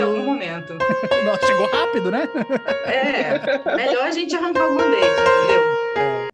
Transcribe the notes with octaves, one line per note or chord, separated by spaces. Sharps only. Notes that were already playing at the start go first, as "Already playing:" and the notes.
Already playing: C#5
C5
C#5
C5
A#4
C#5
C5
A#4
C#5
A#4
C5
A#4
G#4